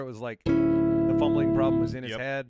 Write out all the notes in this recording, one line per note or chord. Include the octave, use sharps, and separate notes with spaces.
D1 C#4 E4